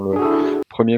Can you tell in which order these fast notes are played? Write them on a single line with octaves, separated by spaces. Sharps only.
D4 G#4 F#4 A4 E4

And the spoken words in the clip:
le premier